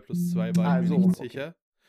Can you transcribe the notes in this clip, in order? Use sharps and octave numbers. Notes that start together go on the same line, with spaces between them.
F3
F3
F#3